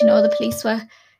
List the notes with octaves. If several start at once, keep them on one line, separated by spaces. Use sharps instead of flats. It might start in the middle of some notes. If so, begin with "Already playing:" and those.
Already playing: D5